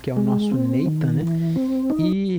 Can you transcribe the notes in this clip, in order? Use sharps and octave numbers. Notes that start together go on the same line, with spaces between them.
G#3
C4
D#3
E3
C4
D#4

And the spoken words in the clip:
Que é o nosso Nathan, né? E